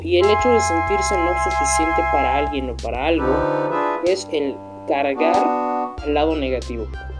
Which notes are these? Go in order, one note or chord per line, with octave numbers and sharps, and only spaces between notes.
E5 G#5 C6
D3 F3 D#4 G4 A4 B4
D4 E4 F4 G#4 B4 E5
G2
B3 D4 F#4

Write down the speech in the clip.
Y el hecho de sentirse no suficiente para alguien o para algo es el cargar al lado negativo.